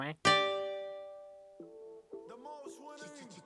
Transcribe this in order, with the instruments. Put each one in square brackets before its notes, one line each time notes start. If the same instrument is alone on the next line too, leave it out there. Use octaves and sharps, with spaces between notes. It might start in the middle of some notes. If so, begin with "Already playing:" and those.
[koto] G4 D5